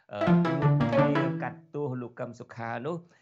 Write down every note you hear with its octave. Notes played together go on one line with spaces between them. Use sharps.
E4
F3 F4
E3 E4
D3 D4
A#2 A#3
C#4
D3 D4
E3 E4